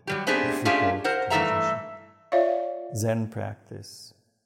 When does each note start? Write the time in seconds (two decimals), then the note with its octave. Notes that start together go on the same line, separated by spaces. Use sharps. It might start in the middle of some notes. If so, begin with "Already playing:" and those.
0.07 F#3 G3 G4
0.27 A3 B3 C4 D4 G4 G#4
0.65 A3 C#4 D4 F4 G4 G#4
1.04 A#4 C5 F#5
1.30 G2 E3 A3 A4 E5 A#5
2.32 F4 C#5 D5 E5 F5